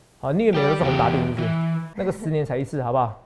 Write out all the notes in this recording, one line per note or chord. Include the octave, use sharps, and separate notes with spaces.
G4 D5
E2 G4
E3